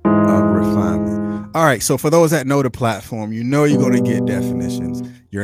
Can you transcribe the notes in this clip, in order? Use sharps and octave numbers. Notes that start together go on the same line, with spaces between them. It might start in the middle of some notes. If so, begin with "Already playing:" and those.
G#2 E3 G#3
B2 G3 B3